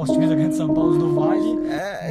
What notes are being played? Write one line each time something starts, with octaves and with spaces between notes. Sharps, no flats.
C4
D#4
D#4
F4
D#4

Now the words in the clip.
os times da Grande São Paulo, do Vale. Mas, é,